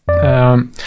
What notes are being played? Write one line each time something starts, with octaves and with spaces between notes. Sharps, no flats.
F2 D5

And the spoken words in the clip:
Uh,